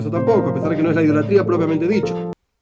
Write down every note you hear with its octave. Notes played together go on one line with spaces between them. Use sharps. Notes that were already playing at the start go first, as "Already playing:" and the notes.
Already playing: A2
C3 C5
A#4
F3 C5
G3 D#5
A2
A2 D5
F3
A4
G3 A#4
G3
A#4
F3 A4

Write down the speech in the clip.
eso tampoco, a pesar de que no es la idolatría propiamente dicho.